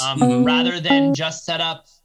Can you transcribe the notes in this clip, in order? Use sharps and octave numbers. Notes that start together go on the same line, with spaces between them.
B3
C#4